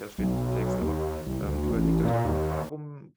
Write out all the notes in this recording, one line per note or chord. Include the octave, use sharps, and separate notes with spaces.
B1
D#2
C2
D2
A1
A#2
D#2